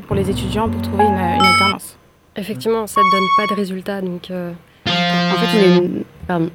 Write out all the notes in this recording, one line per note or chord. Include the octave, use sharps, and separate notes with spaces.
F2 A2 D3
C2 A2 B3
F#2 A#3
G#5
E6 C#7
C#6
F3 F4